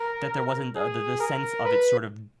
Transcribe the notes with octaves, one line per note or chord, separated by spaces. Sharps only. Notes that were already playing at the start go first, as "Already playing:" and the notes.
Already playing: A#4
G#4
A#4
B4